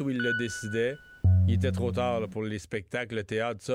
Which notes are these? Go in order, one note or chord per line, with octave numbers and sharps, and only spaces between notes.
F#6
F#2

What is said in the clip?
où il le décidait, il était trop tard là, pour les spectacles, le théâtre, tout ça.